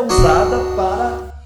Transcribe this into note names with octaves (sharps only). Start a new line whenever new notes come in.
D4 D#4 F#4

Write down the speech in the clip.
usada para